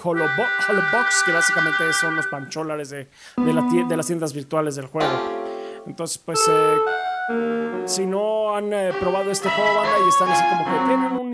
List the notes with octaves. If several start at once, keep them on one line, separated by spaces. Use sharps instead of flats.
G4 F#6
B3
A3 C4 C#4 F4 G4
A4
F#5
A#3
F#3
G4
E5 B5
C#5
F4 G#5
F#3 C4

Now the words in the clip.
Holobox, que básicamente son los pancholares de, de las tiendas virtuales del juego. Entonces, pues si no han eh, probado este juego, banda, y están así como que tienen un